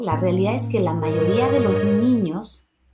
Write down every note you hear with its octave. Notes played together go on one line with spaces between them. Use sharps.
A2 A#3 C#4
G2 A#4 C#5 D#5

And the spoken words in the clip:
la realidad es que la mayoría de los niños